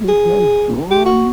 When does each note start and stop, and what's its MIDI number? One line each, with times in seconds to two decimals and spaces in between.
0.09 0.72 68
0.91 1.05 67
1.06 1.30 66